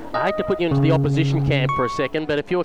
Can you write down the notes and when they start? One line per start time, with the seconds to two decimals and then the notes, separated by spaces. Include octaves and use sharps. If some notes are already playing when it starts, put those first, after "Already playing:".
0.14 D#5
0.71 C#3
1.69 C#6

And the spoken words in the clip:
I hate to put you into the opposition camp for a second, but if you're